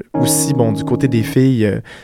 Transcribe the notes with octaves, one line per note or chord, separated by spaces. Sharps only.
D#3 C#4 D#4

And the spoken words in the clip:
aussi, bon, du côté des filles,